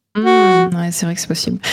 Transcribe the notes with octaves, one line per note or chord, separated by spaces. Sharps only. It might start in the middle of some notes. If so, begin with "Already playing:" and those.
F#4